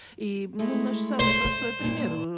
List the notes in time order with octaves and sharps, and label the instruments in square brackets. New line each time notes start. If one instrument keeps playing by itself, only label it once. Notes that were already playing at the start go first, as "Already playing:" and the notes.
[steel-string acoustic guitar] G#3 A3 E4
[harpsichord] C5
[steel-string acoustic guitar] G2 A#2 D3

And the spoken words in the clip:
И, ну, наш самый простой пример.